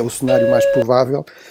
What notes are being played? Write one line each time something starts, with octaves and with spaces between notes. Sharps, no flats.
C#5